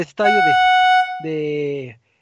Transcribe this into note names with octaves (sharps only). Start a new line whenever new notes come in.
F#5